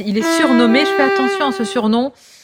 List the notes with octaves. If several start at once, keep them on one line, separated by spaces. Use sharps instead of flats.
E4
G4